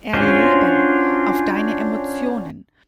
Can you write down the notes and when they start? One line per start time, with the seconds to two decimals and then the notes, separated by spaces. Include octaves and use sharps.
0.13 C#4 D4 F4 F#4 C5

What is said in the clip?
Erleben, auf deine Emotionen.